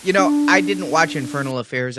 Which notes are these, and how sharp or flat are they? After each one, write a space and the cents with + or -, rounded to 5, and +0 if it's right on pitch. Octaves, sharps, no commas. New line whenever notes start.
D4 -5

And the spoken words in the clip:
You know, I didn't watch Infernal Affairs.